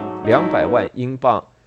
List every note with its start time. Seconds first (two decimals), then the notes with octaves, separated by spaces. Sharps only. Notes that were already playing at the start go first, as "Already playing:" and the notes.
Already playing: G#2 F#3 A3 C#4
0.25 D#4
0.31 G#2 F#3 A3 E4
0.60 B3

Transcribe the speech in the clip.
两百万英镑